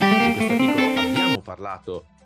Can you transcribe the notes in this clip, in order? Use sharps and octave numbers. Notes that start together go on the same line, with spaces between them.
G3 G4
A3
A#3
A3
A#3
C4
D4
C4 A4
A#4
A#4